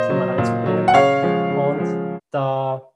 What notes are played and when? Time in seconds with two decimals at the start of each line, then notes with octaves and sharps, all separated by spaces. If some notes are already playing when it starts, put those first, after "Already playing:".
Already playing: A#2 C5 D#5
0.10 F#3
0.38 A#2
0.66 F#3
0.88 F#5
0.94 C#3 C#5 F5
1.23 F3 G#3
1.50 C#3
1.78 F3 G#3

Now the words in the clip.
Thema reinzubringen. Und da